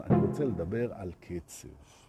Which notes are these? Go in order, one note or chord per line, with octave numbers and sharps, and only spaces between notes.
C3 E3 G#3 E4 F4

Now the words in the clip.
אני רוצה לדבר על קצב,